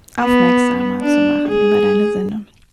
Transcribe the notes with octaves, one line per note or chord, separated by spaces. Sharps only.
B3
D4
G#4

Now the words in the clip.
aufmerksamer zu machen über deine Sinne.